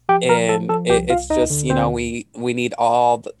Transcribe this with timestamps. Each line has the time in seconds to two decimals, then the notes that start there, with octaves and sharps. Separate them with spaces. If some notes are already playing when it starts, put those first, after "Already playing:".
0.09 F3 G4 G5
0.29 F3 A#4 A#5
0.49 F3 A4 A5
0.69 F3 A4 A5
0.90 C2 G4 G5
1.10 C2 F4 F5
1.30 D2 D#4 D#5
1.50 D3
1.70 D2 C4 C5
1.90 D2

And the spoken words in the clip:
And it, it's just you know we we need all